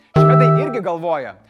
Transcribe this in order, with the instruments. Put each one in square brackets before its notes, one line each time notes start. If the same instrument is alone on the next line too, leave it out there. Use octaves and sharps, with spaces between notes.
[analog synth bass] D#3 [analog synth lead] G4 [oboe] E5